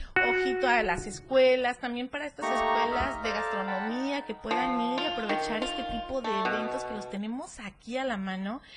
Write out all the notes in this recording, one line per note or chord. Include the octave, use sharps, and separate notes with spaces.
F#4
A3 A#3 D#4 G4 A#5 C#6
D#5 E5 F6
A4 C5 D5 F5 A5 A#5
F#5 G5 A5 B5
D#4
F3
F4
D#3
F4
A3
B2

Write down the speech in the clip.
ojito a las escuelas, también para estas escuelas de gastronomía que puedan ir y aprovechar este tipo de eventos que los tenemos aquí a la mano,